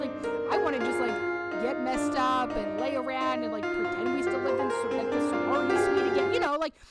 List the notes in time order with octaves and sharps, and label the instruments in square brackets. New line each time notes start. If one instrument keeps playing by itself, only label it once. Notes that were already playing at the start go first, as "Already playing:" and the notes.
Already playing: [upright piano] C4 D4 D#4
A#4
G#4
F4
F4
D#4
D4
D#4
D#4
D#4
F4
F4
F4
G4
C5
G#4
A#4
C4
D4
F4
F4
G4
G#4
G4
F4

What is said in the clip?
Like, I want to just like get messed up and lay around and like pretend we still lived in sor- like the sorority suite again. You know, like